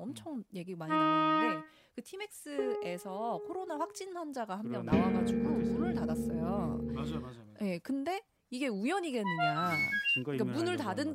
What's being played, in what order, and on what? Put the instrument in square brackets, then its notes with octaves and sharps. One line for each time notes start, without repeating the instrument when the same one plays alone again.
[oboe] D#4
[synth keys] G#4
[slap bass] D2 G3 A3 A#3
[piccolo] B5
F5
E6
C#7
G#6
F7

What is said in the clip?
엄청 얘기 많이 나오는데 그 티맥스에서 코로나 확진 환자가 한명 그러네. 나와 아, 가지고. 문을 닫았어요. 음, 맞아요, 맞아요, 맞아요. 예. 근데 이게 우연이겠느냐. 증거 그러니까 문을 닫은.